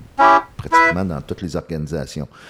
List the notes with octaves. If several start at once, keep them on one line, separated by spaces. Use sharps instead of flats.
C#4 E4 G4
E4 B4 E5